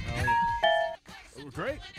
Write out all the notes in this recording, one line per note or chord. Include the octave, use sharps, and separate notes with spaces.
A#5 G#6
E5 F5 G#5 A6 G7